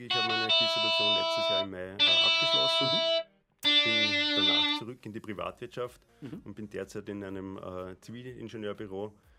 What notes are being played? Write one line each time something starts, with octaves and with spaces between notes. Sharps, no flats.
F#4
F#4
E4
D4
E4
D4